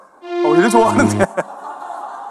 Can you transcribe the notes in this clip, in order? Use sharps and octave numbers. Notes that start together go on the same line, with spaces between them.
F4
G#2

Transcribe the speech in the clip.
어, 이래 좋아하는데.